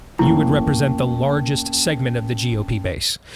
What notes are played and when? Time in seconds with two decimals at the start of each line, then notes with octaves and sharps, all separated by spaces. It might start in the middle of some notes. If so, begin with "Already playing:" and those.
0.19 E1 F2 A2 A#3 C#4 E4 G5 A5